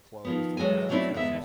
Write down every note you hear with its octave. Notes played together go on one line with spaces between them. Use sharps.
D#3 F3 B3
E3 F#3 G#3 A4 G#5
C3 F#3 A3 C4 D4 E4
E2 D3 G#3 B3 E5